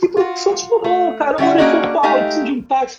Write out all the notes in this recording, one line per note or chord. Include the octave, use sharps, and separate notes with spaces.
F4 F#4
A3
D3 G3 C#4 E5 F#5
A#3 C#4 D4 F#4 G#4 D#5
G#3 A3 D#4 G4 F5